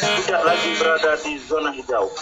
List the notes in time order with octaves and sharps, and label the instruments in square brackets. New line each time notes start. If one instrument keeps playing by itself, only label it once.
[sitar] G#3 A#3
G#3 A#3